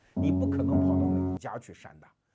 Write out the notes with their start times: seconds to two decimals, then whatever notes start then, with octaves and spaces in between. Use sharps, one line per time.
0.16 F#2
0.44 C#3
0.72 F#2
1.00 F#3